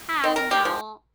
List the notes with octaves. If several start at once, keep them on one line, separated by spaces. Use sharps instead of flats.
D#3
A#4
G4
F3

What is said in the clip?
have now,